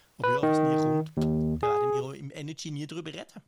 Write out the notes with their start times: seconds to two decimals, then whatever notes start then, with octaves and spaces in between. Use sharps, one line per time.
0.24 B4
0.43 D#3
1.17 D#2
1.63 G#4